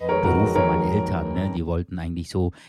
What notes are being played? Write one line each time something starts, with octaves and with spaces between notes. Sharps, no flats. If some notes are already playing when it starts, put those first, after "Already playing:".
Already playing: F2 B4 D#5
D#3 G#3 A#4 C#5
F2 F#4 A#4
D#3 G#3
F2 A#4 C#5
D#3 G#3